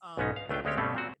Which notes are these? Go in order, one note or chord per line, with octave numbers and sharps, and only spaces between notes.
B1 G#2 B3 C#4 D#4
F5
C#2 A3 D4 F4 G5
D2 G#3 C4 C#4 G4 C#5
G2 B2 G3 A3 C4 C#4
A#2 C4 F#4